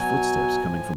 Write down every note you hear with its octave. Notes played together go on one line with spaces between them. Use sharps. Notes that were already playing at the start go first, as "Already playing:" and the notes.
Already playing: B2 F#3 G#5
A2 F3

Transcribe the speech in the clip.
footsteps coming from